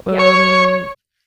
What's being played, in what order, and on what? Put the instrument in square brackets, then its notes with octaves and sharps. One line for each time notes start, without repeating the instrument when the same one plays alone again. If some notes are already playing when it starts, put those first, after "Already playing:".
[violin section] C#5 [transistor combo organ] C#6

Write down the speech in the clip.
Ja. Ähm,